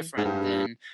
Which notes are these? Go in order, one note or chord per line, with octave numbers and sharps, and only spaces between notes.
G#2
G2